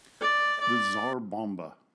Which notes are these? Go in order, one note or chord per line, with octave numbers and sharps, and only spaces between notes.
D5
D5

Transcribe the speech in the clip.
The Tsar Bomba